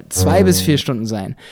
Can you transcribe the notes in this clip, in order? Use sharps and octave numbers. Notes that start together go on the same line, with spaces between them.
F#2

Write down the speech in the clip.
zwei bis vier Stunden sein.